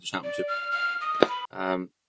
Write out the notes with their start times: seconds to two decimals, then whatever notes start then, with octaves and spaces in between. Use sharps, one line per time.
0.24 D5
0.48 F6
0.72 F6
1.01 D#6
1.29 B5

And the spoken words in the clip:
the championship, um,